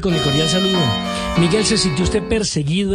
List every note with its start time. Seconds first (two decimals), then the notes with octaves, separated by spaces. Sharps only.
0.11 D#3 G3 A#3 F#4 D#5
0.74 F#2 F#3 A#3
1.05 D5
1.35 F#2 D#3 F#3 F#4
1.98 F#3 A3 C4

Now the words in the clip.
con el cordial saludo. Miguel, ¿se sintió usted perseguido